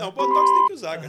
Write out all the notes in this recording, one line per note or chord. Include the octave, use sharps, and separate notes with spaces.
C4 G4 B5
C6
B5